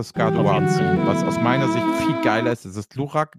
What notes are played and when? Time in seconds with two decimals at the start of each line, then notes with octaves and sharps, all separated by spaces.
0.16 E3 G3 G4
0.38 D3 F#3
0.59 E3 G3 F#4
0.80 F#3 A3
0.97 B3
1.01 F#3 A3 E4
1.58 F#3 A3
1.87 A3 C4